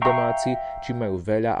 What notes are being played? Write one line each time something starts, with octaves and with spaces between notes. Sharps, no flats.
E5 F5 G5 A#5 C#6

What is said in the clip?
domáci, či majú veľa